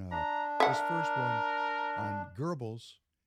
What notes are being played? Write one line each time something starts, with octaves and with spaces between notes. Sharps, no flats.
D4 A#5
A#4 E5 F#5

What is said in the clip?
uh, this first one on Goebbels.